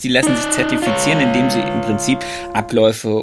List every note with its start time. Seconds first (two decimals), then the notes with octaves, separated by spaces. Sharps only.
0.23 D#4 D5
0.82 F4 C#5